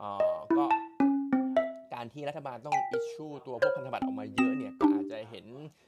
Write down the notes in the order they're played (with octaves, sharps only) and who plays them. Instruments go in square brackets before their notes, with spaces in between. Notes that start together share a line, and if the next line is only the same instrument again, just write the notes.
[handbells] D#5
E4
A5
C#4
C4
E5
[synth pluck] G5 G#5 B6
A#4
C5 C#5 B5 F6
C4
C4 D#6 A#6 E7
D4 D#4 G4